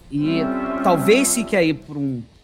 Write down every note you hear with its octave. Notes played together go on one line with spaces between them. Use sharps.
G3 C4 C#4 F4 A4 E5